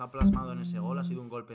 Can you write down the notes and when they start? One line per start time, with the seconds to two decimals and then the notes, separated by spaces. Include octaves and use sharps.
0.21 G3
0.33 F3